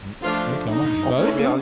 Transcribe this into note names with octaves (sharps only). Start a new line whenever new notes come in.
F3 A3 D4 F4
D#4
E3 A3 C#4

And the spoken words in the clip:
Oui, clairement. en Bah première oui.